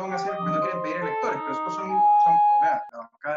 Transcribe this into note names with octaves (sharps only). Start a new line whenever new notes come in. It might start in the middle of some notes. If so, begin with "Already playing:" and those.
G4
D#5
C5
A4
D#4
G#5